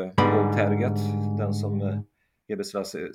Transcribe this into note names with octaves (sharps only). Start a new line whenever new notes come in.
G#2 D3 G3 B3 B5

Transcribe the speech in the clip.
eh, Paul Tergat, den som Gebrselassie